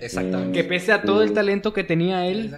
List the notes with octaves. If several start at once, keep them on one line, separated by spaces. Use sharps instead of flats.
F#2
G#2